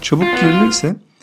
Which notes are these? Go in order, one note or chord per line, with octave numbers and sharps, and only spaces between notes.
F4
B3
F4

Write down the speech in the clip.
çabuk girilirse